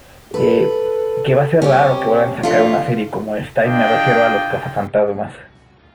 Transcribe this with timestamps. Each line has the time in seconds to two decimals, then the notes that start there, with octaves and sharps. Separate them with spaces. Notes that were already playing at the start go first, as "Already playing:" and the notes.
0.34 A4 B4
1.62 C3 C#4 G4
2.43 F3 A3 D4 F4
3.61 D4 F4 D#5 G5